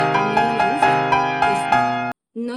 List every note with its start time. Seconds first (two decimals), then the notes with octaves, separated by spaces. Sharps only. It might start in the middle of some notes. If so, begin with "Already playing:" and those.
Already playing: C3 D#3 F5 G#5
0.14 G5 B5
0.37 F5 G#5
0.60 F5 G#5
0.82 C3 D#3 F5 G#5
1.12 G5 B5
1.42 F5 G#5
1.72 B2 F5 G#5